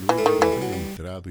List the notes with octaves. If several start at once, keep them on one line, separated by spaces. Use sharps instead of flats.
E3
A2 A3
D#3
E3 A3
G3
F#3
G3